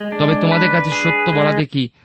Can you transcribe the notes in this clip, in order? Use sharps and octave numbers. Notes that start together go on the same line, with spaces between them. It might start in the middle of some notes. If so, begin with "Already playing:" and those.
Already playing: G#3 G#4
D4
B4
G#4
G#3